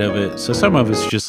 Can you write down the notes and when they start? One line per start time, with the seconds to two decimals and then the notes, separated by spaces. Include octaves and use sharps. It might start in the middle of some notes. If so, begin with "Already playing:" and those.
Already playing: G1 G2 E3 A#3 D#5
0.09 C#5
0.51 G1 G2 E3 A#3 B4
0.92 G#4